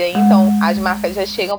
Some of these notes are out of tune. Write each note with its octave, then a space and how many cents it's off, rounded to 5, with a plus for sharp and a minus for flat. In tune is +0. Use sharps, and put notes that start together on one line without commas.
G#3 +0 F#5 -20